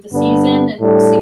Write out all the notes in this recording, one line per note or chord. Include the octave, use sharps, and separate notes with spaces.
G2 D3 G3 B3 D4
A2 G3 D4 A4